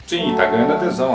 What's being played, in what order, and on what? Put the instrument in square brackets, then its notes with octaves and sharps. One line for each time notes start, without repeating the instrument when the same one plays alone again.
[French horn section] F#3 [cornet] A3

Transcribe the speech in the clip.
Sim, está ganhando adesão.